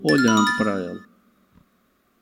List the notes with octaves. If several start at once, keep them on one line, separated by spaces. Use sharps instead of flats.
A6
F6
B5
D#6
A6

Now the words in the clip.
olhando para ela